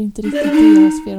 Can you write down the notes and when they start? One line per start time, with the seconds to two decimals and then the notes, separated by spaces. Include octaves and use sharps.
0.24 D4
0.33 D5
0.43 D4
0.52 D#4